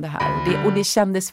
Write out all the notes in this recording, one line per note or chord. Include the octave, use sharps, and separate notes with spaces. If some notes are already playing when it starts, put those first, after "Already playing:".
D2 B5
D3 G3